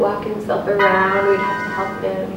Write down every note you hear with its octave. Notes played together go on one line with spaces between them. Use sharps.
B5 D#6 F#6 G6 A#6 C7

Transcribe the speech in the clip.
walk himself around. We'd have to help him,